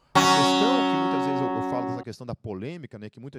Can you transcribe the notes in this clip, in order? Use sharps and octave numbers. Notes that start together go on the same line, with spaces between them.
F#3 C#4